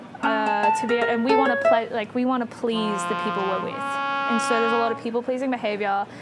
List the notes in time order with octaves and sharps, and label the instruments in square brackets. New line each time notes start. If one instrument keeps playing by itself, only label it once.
[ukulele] C#4
A5
A5
A#4
A#4
A4
C#5
E5
[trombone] F3
C#4